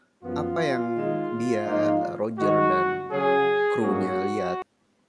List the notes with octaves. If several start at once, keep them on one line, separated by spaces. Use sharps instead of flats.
F#2 F3 B3 F4
D#3 G#3 D#4
G#2 F3 A#3 D#4
D#3 G#3 D#4 F#4
C#3 F#3 C#4 G#4
G#2 F#3 A#3 C#4 F#4